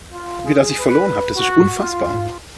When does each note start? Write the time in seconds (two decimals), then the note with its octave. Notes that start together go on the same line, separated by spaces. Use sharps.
0.12 F4
0.45 G#4
0.78 B4
1.35 F#4
1.79 F4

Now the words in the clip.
wie das ich verloren habe. Das ist unfassbar.